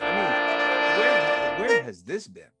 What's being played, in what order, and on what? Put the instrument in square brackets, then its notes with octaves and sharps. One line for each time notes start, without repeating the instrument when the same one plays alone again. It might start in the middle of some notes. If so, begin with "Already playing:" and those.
Already playing: [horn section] A2 F3 A#3 D4
[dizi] G5
E5
D5
C5
D5
A#4